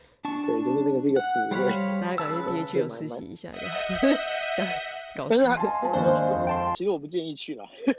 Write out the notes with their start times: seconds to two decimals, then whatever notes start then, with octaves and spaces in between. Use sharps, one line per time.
0.25 D4 A5 C#6
1.16 F#5
1.51 G3 C5 C#5 F5 B5
2.18 C#3 B4 A5 E6
3.50 D#5 E5 F#5 D#6 G6 B6
5.57 D#5 F5 G#5 A5 C6
5.82 G#3 B4 A5
5.93 D#2 D4 C5 F5 C#6
6.33 F2
6.47 G5 A5 C6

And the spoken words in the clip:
对，就是那个是一个福位，大家感觉 DHL 实习一下的，这样搞。但是他我我不，其实我不建议去了。